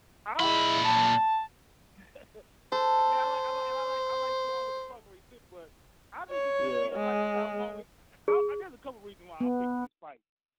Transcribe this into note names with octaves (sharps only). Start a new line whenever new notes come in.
A#2 G#3 E4 B5
A5
A4 C5
C#5
G#3
G#4
B3